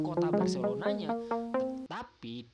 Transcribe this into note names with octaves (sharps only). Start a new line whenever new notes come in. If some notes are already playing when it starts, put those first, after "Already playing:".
Already playing: D#3
F3
G#3
F#3
G#3
G#3
A#3
A#3
C4